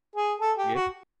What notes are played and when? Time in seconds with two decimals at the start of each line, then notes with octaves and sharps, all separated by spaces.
0.16 G#4
0.40 A4
0.58 G4
0.75 F#4